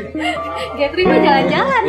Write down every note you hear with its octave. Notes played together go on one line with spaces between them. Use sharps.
D#4
E5 D6
F#3 B3 D#4 F4 F#4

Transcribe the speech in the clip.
gathering mah jalan-jalan